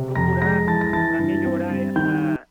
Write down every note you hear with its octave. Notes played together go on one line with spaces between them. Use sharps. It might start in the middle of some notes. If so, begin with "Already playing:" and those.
Already playing: C3
F2 A#5 A#6
G#3 A#5 A#6
E3 A5 A6
A#6
E3 A5 A6
G2
C4
G3
D#3 G5 G6